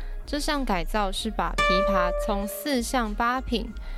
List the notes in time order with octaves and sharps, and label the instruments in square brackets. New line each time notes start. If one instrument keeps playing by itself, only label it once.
[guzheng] D5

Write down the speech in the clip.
这项改造是把琵琶从四项八品